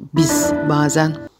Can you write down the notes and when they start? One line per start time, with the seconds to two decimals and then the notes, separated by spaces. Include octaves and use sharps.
0.16 E4
0.29 D4
0.43 D4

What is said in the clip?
Biz bazen